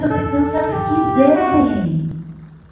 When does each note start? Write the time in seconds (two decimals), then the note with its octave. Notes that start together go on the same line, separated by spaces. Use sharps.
0.10 A4
0.42 A4
0.72 G4
1.35 F#4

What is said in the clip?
sua sexualidade que elas quiserem.